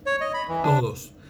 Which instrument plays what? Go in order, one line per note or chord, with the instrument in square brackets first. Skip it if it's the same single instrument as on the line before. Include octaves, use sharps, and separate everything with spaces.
[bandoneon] C#5
D#5
B5
E3
D4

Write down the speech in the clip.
Todos,